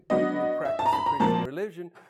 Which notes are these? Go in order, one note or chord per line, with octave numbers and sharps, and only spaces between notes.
F#3 B3 D4 D#5
E5
A5
A#5
B5
A#5
A#2 F3 A#3 A5